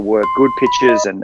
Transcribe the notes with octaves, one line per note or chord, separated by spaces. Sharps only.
C6
B5
D#5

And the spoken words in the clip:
work good pitches and